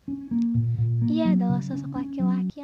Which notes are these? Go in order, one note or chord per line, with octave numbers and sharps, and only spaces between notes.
C#4
A#3
A#2
A#2
A#3
F#3
C#3
C#4
C#4
F#3